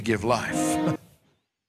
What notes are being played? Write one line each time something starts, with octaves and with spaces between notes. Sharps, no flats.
A1
D#3 F3 B3 C4 D#4 F4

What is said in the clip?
give life.